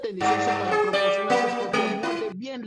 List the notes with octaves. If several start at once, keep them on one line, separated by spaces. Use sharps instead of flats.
G2
G#4
G3 D5
A#3
G#3
E4